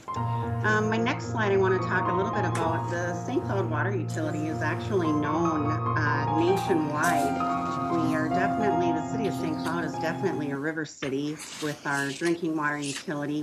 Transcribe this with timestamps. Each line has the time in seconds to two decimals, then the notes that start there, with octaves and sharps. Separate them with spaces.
0.08 C6
0.16 A#2 A#5
0.43 A#2
0.69 F3
0.97 F3
1.24 A#2
1.51 A#2
1.68 D#6
1.79 F3 C#6
1.96 A#5
2.05 F3 C6
2.33 A#2 G#5
2.60 A#2 A#5
2.87 F3
3.14 F3
3.42 A#2
3.68 A#2
3.96 F3
4.23 F3
4.51 A#2
4.78 A#2
5.05 F3 C6
5.24 C#6
5.32 F3
5.45 D#6
5.59 A#2
5.65 C#6
5.86 A#2 C6
6.07 A#5
6.14 F3
6.23 A#5
6.27 G#5
6.40 F3
6.48 G5
6.67 C3 A#5
6.94 C3
7.04 F5
7.08 G5
7.22 F3
7.40 D#6
7.49 F3 C#6
7.76 C3
7.90 C6
8.03 C3
8.30 F3 F5
8.57 F3 G#5
8.71 A#5
8.85 C3
9.12 C3
9.39 F3
9.66 F3
9.93 C3 G#5
10.21 C3